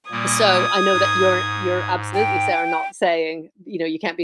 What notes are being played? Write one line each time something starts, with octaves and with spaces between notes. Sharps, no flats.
A#2 G3 A#3 D#6 G#6
G#2
G5